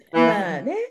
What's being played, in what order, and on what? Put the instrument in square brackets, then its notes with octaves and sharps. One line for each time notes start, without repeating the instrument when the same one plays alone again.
[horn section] E3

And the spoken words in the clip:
まあね、